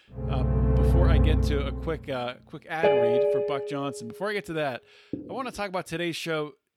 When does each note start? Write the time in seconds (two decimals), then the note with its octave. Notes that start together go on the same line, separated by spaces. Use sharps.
0.11 B1 F#2 C#3 A3 C4
2.83 G#4 D5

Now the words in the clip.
uh, before I get to a quick uh, quick ad read for Buck Johnson. Before I get to that, I want to talk about today's show